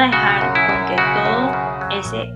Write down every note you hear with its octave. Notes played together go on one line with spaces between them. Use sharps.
C#3 F#4
F#2
E4
F#2
C#3 F#4
F#2
C#3
F#3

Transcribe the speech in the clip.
dejar con que todo ese